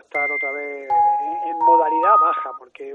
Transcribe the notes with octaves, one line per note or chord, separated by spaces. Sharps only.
C7
G#5
A#5
D#6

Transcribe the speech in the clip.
estar otra vez en, modalidad baja, porque